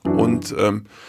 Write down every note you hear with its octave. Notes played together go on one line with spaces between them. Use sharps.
F#2 E3 D4 F#4